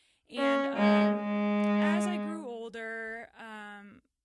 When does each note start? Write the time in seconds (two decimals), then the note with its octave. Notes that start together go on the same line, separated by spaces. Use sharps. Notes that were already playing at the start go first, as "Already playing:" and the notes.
0.38 C#4
0.76 G#3
1.15 G#3